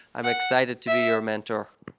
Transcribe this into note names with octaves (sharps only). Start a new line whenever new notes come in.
F#5
E5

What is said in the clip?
I'm excited to be your mentor.